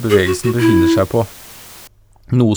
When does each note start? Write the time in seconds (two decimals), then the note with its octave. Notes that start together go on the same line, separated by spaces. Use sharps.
0.10 G#4
0.26 F#4
0.44 F#4
0.60 E4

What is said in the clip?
bevegelsen befinner seg på, noe